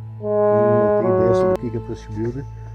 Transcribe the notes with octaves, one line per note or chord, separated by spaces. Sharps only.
G#3
F#3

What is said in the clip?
Quem não tem ideia sobre o que é prost builder,